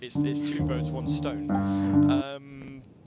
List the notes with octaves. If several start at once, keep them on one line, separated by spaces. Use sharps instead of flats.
D3
D#2
D3
G2
D3